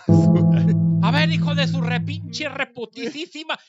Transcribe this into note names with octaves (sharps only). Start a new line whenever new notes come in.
G#2 E3